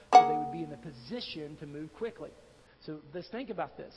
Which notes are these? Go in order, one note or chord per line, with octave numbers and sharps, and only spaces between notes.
A#3 G#4 F#5